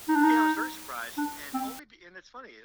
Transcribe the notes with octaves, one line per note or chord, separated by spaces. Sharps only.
D#4
D4
D#4
D4
C4